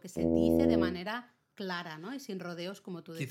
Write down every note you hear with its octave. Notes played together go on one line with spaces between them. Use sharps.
E2